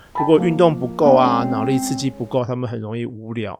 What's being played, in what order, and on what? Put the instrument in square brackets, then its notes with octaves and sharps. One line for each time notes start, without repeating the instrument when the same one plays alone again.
[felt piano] G5 A5 B5
F3 A#3
[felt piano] A#3 D4 D5 [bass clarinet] B3
[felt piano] G#3 C#4 [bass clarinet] C4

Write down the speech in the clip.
如果运动不够啊，脑力刺激不够，他们很容易无聊。